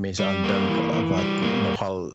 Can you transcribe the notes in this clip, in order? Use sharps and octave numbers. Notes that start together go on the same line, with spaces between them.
G3
A#3
E3
E3
G3
A#3